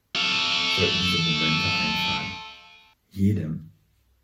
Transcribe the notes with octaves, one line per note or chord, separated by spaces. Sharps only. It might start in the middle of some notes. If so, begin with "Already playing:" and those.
A4 F5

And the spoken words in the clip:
sollten diese Momente einfallen. Jedem.